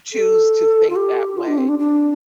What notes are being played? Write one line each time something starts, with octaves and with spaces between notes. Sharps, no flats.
A4
F4
G4
F4
D4
C4
D4
D4